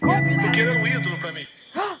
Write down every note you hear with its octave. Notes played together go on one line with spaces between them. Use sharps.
A1 C#3 E3 B6